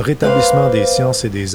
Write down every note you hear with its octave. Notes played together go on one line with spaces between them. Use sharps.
A#3 B4 C5 F5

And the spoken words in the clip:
rétablissement des sciences et des